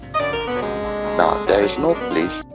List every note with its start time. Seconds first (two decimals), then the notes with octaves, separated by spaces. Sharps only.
0.14 D#5
0.19 F#2 D5
0.33 A#4
0.40 D3
0.47 B3
0.56 F#3
0.61 F#2 G#3
0.83 D3
1.04 D2
1.26 D3
1.47 D2 F#3
1.61 F#3
1.68 D3
1.75 F#3
1.89 F#2 G#3
1.95 D4
2.00 B3
2.10 D#3 F4
2.20 D#4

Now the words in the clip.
Now, there is no place